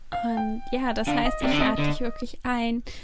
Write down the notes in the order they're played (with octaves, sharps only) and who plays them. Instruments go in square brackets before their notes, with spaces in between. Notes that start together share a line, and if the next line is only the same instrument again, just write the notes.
[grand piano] F5
G5
[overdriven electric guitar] D3 [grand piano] F5
[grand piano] D#5
[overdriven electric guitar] C3 [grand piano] D5
[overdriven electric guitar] D3
[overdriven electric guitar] C3 [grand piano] D#5
[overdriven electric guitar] D3